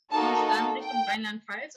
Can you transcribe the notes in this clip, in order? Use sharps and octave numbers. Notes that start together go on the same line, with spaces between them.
A#3 D#4 F#4 A4 A5
A5
G5